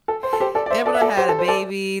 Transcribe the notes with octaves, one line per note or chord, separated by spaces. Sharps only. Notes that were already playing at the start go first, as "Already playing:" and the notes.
A4
C5
A4
G4 C5
A4 D5
D5
C5 E5
A4 D5
E5
A4 D5
G4 C5
A4
C5
A4 D5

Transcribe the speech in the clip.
Amber done had a baby.